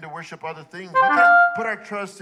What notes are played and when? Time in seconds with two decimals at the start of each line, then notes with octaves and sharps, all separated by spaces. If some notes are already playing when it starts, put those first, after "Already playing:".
0.95 C5
1.02 G5
1.10 D4
1.17 F5